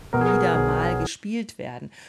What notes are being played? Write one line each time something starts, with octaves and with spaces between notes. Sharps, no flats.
B2 A#4
G#4
A#4
B1 G#4